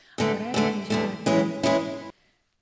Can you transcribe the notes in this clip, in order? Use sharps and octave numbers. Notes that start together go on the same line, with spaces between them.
E2 D3 A3
E2 D3 A3
E2 D3 A3
E3 G#3 C#4 E4
E3 G#3 C#4 E4